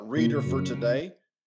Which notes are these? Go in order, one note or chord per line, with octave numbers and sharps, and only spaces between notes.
A#2 C#3
C#4
F#2
C#4
C#3